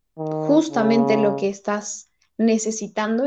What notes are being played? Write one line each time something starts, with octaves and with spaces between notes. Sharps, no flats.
D#3
C#3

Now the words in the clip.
justamente lo que estás necesitando